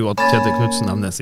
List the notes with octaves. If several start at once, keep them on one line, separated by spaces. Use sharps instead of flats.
A#3 C#4 B5 A6